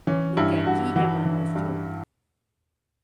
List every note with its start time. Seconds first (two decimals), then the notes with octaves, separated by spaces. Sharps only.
0.07 E3 C#4
0.37 G2 E4
0.66 G2 F#4
0.96 E3 F#4
1.25 E3
1.55 G2